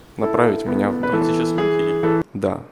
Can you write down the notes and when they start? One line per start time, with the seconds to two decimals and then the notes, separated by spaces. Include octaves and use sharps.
0.23 E4 A4
0.68 B3
1.03 B4
1.13 E3 A4
1.58 E3 G#4
2.03 E3 A4